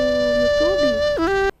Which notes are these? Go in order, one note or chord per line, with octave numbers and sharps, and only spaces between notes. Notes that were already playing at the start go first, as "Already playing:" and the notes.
Already playing: D5
E4
G4